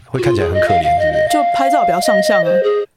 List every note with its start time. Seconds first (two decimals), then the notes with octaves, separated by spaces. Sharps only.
0.18 F#4
0.23 F4
0.39 G#4
0.54 D#5
0.68 F5
0.84 F5
0.99 D#5
1.13 D#5
1.28 F5
2.04 D#5
2.24 D#5
2.44 C5
2.63 G#4